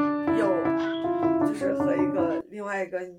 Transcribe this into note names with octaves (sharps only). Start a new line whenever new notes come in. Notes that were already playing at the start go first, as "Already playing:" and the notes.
Already playing: D4
E4
E4
F4
E4
D4
C#4
D4
D4
E4